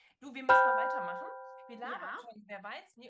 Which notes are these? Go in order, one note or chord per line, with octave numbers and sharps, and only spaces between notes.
C5 G5 B5 F6 G6